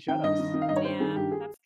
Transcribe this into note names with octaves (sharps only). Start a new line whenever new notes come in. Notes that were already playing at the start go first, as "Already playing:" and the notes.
D#3 G5
G2 D#5
D#3
D#3
F5
G2 D#5
C#5
G2 C5
D#3 G#4
G2 G4
G#4